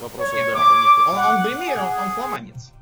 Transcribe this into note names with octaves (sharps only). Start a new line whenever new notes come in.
C#5
D6
F#5
G#4